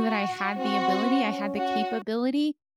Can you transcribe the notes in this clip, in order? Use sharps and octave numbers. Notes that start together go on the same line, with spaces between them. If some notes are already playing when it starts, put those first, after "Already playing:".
Already playing: F#4
C4 F#4
C#4
F#4